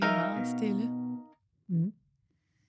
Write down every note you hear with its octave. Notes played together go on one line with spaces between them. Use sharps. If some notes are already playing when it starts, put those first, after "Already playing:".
F3 D#4 A#4 E5 F5
B2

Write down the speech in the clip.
det meget stille, mm.